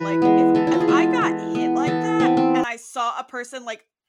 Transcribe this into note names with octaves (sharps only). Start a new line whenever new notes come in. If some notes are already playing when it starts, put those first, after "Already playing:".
Already playing: E3 B4
G#3 B3
E3 A4
E4
F4
G#4
G#3 B3 A4
E3
B3
E3 A4
B3 C4
C4